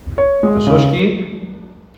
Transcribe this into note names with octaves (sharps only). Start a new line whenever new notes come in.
C#5
G#3
C#3